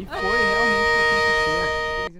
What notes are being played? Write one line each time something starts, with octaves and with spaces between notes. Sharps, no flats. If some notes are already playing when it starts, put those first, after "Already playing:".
A#4 D#5